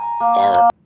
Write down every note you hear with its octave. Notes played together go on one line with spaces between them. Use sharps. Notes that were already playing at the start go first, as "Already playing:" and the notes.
Already playing: G#5 A#5
A#3
A#3